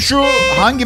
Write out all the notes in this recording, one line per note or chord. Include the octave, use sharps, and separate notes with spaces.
C5